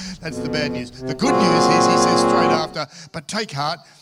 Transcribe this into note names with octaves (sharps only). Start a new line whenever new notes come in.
F2 B2
C3
A#2 F#3 C4 F4 F#4 G#4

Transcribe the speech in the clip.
That's the bad news. The good news is he says straight after, "But take heart,